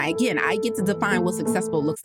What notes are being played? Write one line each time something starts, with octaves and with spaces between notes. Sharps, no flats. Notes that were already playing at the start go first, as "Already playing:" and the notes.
Already playing: E4
A4
A4
E3
A3
A3
A4